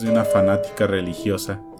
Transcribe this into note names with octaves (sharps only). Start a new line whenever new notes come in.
D3 G#3 C4 D5
D#5
D5
D3 G#3 C4 D#5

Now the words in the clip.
de una fanática religiosa